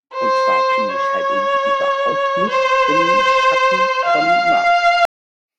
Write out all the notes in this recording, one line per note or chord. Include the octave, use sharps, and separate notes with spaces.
C5
C#5
C5
F5